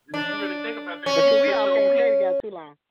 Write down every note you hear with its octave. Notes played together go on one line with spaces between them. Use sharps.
D4
C#4